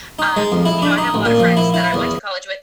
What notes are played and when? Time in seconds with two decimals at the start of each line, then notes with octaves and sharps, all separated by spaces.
0.19 D#4
0.37 G#3
0.52 F2
0.65 E4
0.82 D4
0.98 D#4
1.14 A1
1.25 A#2
1.40 F3
1.57 E4
1.74 E4
1.94 E2